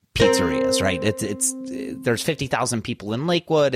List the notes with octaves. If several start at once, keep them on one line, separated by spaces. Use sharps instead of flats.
C4 A#4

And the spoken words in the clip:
pizzerias, right? It's it's there's fifty thousand people in Lakewood.